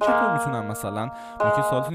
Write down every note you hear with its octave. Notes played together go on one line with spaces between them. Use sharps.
G#3
A#3
G#3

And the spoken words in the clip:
چطور می‌تونم مثلا ممکن سوالتون